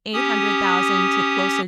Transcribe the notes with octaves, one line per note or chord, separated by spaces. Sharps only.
C#4 G4 D#6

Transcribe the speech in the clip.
800,000 to closer